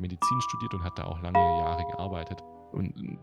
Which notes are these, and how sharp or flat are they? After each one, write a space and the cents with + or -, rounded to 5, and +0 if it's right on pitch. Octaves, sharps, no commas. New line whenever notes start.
B5 -10 D6 +0
G#4 -35 F5 +0 B5 -25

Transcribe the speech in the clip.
Medizin studiert und hat da auch lange Jahre gearbeitet. Und